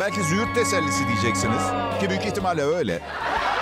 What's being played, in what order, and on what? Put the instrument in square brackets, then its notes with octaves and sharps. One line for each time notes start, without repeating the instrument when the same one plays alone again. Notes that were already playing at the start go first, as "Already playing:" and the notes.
[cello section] G2 C#4 [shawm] C#6